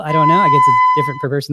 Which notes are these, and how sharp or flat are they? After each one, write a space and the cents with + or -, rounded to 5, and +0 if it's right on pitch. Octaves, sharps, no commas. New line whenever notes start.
B5 +35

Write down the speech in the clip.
I don't know. I guess it's different per person.